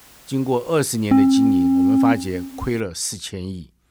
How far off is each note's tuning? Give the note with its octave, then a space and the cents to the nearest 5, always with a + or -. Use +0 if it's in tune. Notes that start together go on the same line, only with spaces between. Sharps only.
C4 +45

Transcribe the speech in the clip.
经过二十年的经营，我们发觉亏了四千亿。